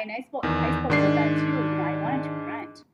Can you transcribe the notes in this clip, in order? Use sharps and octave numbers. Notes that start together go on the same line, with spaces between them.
E2 D#3
G#2 D#3 D4 C7